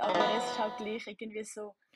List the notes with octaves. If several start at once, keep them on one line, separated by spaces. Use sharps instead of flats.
G3
F#3
F3
B3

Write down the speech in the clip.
Aber es ist halt gleich irgendwie so,